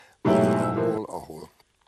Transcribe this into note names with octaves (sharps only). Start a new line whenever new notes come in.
G#2 B2 F#3 A3 E4 G4
E6
E3 F3 A#3